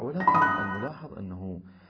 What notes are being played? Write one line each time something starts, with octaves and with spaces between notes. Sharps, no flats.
A#6
B5
D#6
F#6